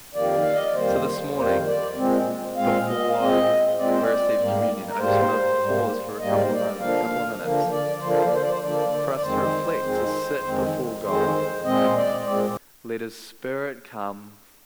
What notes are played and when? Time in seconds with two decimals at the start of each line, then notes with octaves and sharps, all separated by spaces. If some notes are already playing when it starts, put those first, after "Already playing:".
0.15 F2 D#3 G3 A#3 D5
0.41 F5
0.53 D#5
0.64 D5
0.75 F2 D#3 G3 A#3 C5
1.35 F2 D#3 G3 A#3 C5
1.66 D5
1.96 A#2 G#3 C4
2.56 A#2 G#3 C4 F5
2.86 D#5
3.10 F5
3.17 A#2 G#3 C4 D#5
3.77 A#2 G#3 C4 D5
3.90 C5
4.02 D5
4.38 G#2 G3 A#3
4.88 A#4
4.99 G#2 G3 A#3 C5
5.59 G#2 G3 A#3
6.19 G#2 G3 A#3 D#5
6.31 D5
6.41 C5
6.53 D5
6.80 D3 F3 A#3 F5
7.41 D3 F3 A#3
7.71 D5
8.01 D3 F3 A#3 C5
8.10 D5
8.17 C5
8.26 D5
8.34 C5
8.42 D5
8.50 C5
8.62 D3 F3 A#3 D5
9.16 D5
9.22 F2 D#3 G#3 C4 C5
9.82 F2 D#3 G#3 C4
10.43 F2 D#3 G#3 C4
11.03 F2 D#3 G#3 C4 C5
11.64 A#2 G#3 C4 D#5
11.84 C5
11.95 D5
12.25 A#2 G#3 C4 D5